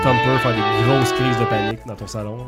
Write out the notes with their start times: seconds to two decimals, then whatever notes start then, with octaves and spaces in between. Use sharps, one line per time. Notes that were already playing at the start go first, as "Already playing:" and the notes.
Already playing: A4
0.08 D4
0.25 E4
0.34 F#4
0.40 E4
0.56 F#4 G4
0.72 E4
0.89 F#4
1.20 G4
1.52 D4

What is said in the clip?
Thumper, faire des grosses crises de panique dans ton salon.